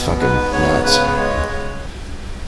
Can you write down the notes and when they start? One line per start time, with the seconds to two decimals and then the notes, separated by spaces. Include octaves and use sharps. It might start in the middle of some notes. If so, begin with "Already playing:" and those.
Already playing: B2 B3
0.20 G#2 B4
0.52 B3 C#5
0.84 C#3 B4
1.06 B4
1.16 G#3 C#5
1.48 C#3